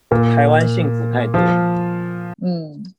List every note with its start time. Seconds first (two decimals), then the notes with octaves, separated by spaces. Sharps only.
0.11 A#2 A#3
1.34 F3 F4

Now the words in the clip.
台湾幸福太多了。嗯